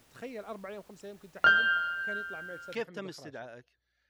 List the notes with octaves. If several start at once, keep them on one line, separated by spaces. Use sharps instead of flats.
F6 G6